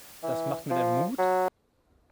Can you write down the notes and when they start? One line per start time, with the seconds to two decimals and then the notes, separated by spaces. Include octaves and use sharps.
0.23 E3
0.70 F3
1.19 F#3